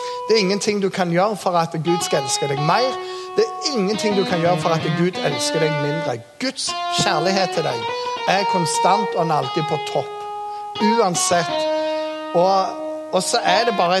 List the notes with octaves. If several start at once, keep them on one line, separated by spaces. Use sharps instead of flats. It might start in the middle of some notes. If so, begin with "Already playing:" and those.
Already playing: B4
G#4
F#4
G#4
F#4
D#4
B3
D#3
D#3
D#3
F3
B3
D4
F4
F#4
G#4
A#4
A#4
B4
B4
A#4
G#4
A#4
A#4
G#4
G#4
A#4
F#4
F4
D#4
D#4
F4